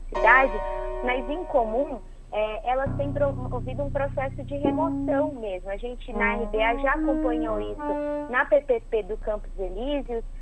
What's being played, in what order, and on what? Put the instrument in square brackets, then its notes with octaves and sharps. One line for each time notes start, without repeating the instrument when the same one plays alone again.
[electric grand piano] F#4 D5 D#5 A#5 C6
[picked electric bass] F#2 B2
[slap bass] C#4
[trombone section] G#3
C#4
D#4
G#2
D4